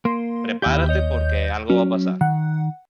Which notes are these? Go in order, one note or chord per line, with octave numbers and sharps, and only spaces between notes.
A#3 C6
D#2 E4 G4 G6
C#5 D#5
F#3 C#4
D#3 F#5